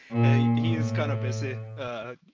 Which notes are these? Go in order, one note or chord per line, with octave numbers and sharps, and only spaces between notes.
A#2
A2